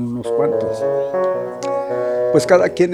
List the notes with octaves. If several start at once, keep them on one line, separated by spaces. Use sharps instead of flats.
A#2
A2
C#3
F#3
B2
C#4
B2
E2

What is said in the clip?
unos cuantos. Pues cada quien